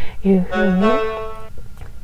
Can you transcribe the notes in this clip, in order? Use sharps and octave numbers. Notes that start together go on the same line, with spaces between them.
F#3
A3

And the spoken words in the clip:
いう風に